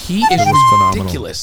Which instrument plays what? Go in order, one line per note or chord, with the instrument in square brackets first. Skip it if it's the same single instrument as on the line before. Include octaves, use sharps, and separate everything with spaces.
[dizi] A5
F#5
F5
G5
C6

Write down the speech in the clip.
He is was phenomenal.